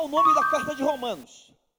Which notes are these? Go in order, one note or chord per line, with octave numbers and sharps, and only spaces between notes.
C#6
D#6
D6
G6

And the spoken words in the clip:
o nome da carta de Romanos.